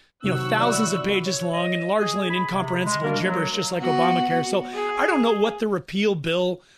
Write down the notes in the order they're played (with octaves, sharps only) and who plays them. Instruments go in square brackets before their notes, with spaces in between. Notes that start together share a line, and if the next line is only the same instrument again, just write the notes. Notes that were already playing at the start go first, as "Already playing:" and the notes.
[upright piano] C3 D#3 [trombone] F#3 [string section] C#6 E6 F#6
[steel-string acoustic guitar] E4 F#4 D5
[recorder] C#5
D#5
[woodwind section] G#4
B5
C3
G#3
G3 A#3 D4 F#4 A#4
F#3
[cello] B3 F#4
[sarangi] G#4